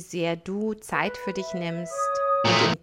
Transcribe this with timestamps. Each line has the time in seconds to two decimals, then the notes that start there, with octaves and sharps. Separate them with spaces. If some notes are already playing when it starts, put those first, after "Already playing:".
0.92 B4
1.38 E5
1.91 C#5 D#6
2.45 A#2 A3